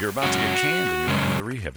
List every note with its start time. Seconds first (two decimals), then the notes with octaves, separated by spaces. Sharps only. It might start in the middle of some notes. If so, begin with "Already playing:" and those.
0.23 F#2 C#3 G#3 C#4 F#4
1.07 F#2 C#3 G#3 C#4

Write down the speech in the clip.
You're about to get canned, and you went into the rehab.